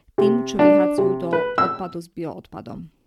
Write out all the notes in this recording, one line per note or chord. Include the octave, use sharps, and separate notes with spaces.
C3
D4
C3
B4
E6